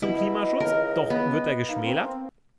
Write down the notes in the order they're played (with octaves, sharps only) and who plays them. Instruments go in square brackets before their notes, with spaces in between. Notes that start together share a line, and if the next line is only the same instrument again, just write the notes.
[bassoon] B2 [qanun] E4 [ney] D#5
[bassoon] C#2 [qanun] A#4
[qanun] B3
[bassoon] A#3 [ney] D#4
[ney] C4